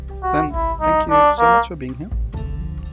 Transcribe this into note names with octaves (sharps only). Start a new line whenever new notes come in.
F#4
E4
D#4
D4
A#3